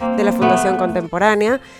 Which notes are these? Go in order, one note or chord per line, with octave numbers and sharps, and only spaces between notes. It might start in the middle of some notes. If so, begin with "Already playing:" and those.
Already playing: A#3 C4
A3 B3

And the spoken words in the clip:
de la Fundación Contemporánea.